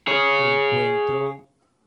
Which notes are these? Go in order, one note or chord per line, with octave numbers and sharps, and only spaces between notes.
G#4 C#5